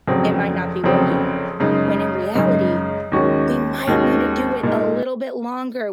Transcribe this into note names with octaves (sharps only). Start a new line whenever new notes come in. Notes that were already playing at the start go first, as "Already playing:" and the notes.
F1 F2 C#3 F#3 C4
F1 F2 C#3 F#3 C4
F#2 C#3 G#3 D#4
F#2 C#3 G#3 D#4
D#2 D#3 G#3 C#4 F#4
D#2 D#3 G#3 C#4 F#4
A#2 G#3 D#4